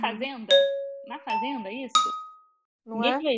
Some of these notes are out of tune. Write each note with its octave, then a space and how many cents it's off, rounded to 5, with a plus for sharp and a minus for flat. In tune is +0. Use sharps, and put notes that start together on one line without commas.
C#5 +0
A5 +20
D#6 +20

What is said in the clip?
Fazenda? Na Fazenda, isso? Não Ninguém é?